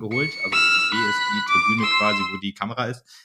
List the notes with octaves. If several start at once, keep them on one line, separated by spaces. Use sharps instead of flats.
C#7
E6 F6
B5 F#6
D6
C6 E6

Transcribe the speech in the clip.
geholt, also W ist die Tribüne quasi, wo die Kamera ist,